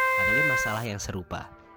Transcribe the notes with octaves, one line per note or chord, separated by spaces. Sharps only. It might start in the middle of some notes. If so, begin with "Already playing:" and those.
Already playing: C5